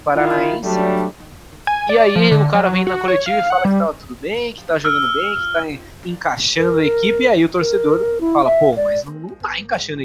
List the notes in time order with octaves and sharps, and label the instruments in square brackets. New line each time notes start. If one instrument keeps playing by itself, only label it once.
[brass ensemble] D#3 E4 F4
F#3 G3 A3 D4
[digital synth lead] G#5
D5
F3
D3
F#3
F#4
C#5
F5
F#5
G3
[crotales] E6 F6
[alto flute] A#4
A#4
E4
E5
D5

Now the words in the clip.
Paranaense. E aí o cara vem na coletiva e fala que tava tudo bem, que tá jogando bem, que tá encaixando a equipe, e aí o torcedor fala, pô, mas não, não tá encaixando a